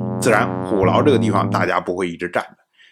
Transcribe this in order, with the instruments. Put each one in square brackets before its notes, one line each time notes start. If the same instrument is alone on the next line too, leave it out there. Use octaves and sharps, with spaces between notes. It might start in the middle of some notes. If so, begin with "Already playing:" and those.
Already playing: [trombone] F#2 [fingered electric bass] B2 G#3 C#4
[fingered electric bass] A2 F#3 A#3 D4
[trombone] G2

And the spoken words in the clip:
自然虎牢这个地方大家不会一直占的，